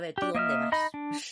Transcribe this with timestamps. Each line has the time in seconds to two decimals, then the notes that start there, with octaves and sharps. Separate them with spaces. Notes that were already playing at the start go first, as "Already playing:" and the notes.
0.18 D4 G4
0.35 A#3 D#5 E5 F6
0.72 D#4 D#5 B5
0.94 D4